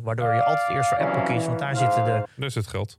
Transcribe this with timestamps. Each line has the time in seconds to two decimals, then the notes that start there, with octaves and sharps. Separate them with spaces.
0.22 D5 F5
0.98 C2 E3 F#3 C#4 F5
1.34 E3
1.75 G#2 C5 F5